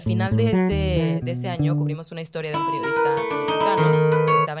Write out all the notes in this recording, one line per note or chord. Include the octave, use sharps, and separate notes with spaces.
A2
A2
F#3
D#2
E3
B2
D3
E4
A#4
B4
A3
D4
D#4
E4
D#3
D#3
B4
C#5